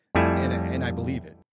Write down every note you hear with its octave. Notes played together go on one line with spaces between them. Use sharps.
F2 G3 A3 E4 G#5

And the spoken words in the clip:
and and I believe it.